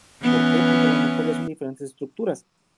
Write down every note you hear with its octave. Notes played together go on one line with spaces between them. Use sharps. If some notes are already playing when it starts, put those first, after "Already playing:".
E3 B3 C#4